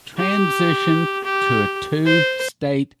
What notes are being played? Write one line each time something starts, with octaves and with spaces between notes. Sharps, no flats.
G4
G4
C5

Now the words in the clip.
transition to a two state